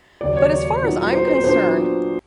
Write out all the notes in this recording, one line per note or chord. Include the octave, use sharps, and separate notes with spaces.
D#2 C#3 F#3 D5
C#5
C#5
A#2 F#3 B3 D#4
C5
C5
A#2 F#3 B3 D4 C5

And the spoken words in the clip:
But as far as I'm concerned,